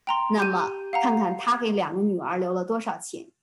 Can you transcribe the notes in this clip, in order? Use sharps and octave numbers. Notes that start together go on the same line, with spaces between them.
G5 A#5 C6
G4 G6 D#7
F5 F#5 A#5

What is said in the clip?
那么，看看他给两个女儿留了多少钱？